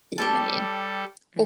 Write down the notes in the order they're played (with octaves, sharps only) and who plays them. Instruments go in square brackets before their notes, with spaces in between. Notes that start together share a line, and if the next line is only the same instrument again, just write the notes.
[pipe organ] G3 A4 [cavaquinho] G4 C#5 A5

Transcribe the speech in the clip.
i menyn. Mm.